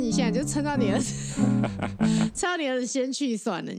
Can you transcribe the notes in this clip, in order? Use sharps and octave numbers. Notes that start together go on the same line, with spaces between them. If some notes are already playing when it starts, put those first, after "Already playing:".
Already playing: D4
F3 G#3
C#2
B2 G#3 C#4
C#2
B2 G#3 C#4
G2
E3 A3